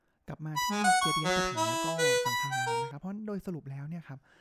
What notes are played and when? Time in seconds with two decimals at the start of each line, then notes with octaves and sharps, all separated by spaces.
0.56 B5
0.71 G#3
0.84 F#5
1.02 C#6
1.25 F#3
1.57 E4
1.98 B4
2.25 B5
2.52 G5
2.67 A#4